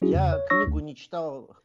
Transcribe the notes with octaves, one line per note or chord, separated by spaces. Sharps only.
F#3 C#4 D4 E4 F#4 G#4
E2 C#3
C#5
D4 C#5 C#6 E6 A#6
D2